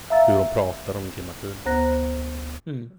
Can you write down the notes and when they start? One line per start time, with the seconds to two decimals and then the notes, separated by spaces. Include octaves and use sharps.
0.10 E5 F5 A#5 E6 A6
1.66 D2 B3 C5 A#5 F#6 A#6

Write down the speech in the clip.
hur hon pratar om Kim Martin. Mm.